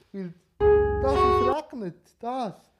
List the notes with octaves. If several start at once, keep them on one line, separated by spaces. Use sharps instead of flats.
G#1 C#2 F#2 G#4
F#4